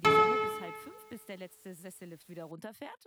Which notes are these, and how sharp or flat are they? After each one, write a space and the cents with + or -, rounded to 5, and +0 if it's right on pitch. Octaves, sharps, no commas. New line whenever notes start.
A4 -30